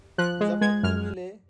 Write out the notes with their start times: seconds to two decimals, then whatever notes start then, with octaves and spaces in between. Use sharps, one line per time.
0.18 F3 F#6
0.41 G#3
0.61 G#3 G#6
0.83 F#2 F6